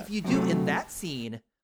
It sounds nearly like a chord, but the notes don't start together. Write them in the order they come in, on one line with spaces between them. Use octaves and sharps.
F#2 C3 F#3 A3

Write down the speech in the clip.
if you do in that scene,